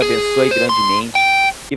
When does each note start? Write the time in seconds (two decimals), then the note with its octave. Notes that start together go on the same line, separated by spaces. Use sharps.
0.02 G#4
0.51 C5
0.69 C6
1.15 G5